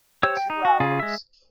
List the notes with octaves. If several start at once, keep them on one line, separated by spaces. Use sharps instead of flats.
G4 C5 C#5 E6
G5
D#4
F#4
C#3 F4 G#4
G#3 E5